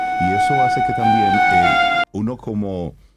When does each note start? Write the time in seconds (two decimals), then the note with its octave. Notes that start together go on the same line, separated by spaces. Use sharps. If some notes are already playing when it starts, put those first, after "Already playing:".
Already playing: F#5
1.02 G5
1.34 F#5
1.65 F5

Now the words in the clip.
Y eso hace que también eh, uno como